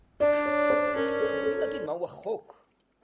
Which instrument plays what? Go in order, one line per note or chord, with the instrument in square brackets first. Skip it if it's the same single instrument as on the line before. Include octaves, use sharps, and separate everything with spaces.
[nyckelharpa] D4 [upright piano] D5
[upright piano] C#5
C5
[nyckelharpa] C#4 [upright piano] A#4
[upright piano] A4
A4